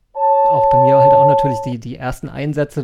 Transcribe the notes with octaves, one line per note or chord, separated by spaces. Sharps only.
C#5 A5